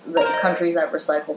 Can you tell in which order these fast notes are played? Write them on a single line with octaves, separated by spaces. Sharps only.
A#5 A#4 C5 D5 D#5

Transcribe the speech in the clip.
the countries that recycle